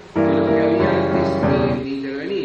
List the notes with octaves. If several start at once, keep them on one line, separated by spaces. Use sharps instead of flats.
G2 E3 A#3 E4 A#4
G2 E3 A#3 E4 A#4
F#2 C#3 E3 G3 C#4
F#2 C#3 E3 G3 C#4
F#1 E2 B2 G3 C#4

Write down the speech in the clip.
que los que había antes de, intervenir.